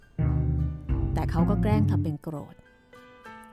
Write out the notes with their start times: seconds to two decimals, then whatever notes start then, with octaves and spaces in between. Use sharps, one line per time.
0.19 D2 B2 D#3
0.89 F#1 C2
1.39 A1 F3 F#3 C4
1.71 G2 C#3 C4 D4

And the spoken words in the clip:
แต่เขาก็แกล้งทำเป็นโกรธ